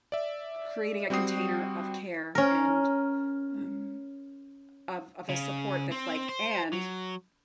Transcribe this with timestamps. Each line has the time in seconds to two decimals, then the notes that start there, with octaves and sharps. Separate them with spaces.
0.12 D5 E5
1.10 G3 C4 F#4 G5 D#6 C7
2.35 C#4 A#4
5.29 C#3
5.92 C4
6.29 C5
6.73 F#3